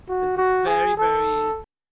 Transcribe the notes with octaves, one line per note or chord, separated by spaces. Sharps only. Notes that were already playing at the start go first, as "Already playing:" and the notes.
F#4
F#4
G#4
A4